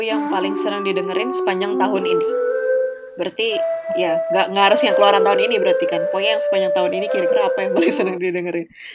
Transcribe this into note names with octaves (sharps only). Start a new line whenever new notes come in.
D4
F#4
G4
F#4
C4
B4
A4
B4
C5
E5
D5
C5
A4
B4
C5
D5
E5
D5
C5
B4
C5
B4
D4
F#4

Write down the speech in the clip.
yang paling sering didengerin sepanjang tahun ini. Berarti okay. ya nggak nggak harus yang keluaran tahun ini berarti kan. Pokoknya yang sepanjang tahun ini kira-kira apa yang paling sering didengerin?